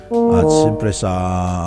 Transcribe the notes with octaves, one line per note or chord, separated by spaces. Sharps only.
A#3
D#3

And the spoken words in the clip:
at siyempre sa